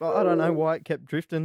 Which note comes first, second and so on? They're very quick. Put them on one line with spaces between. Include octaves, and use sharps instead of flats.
A#4 C#5 D5 F#4 E4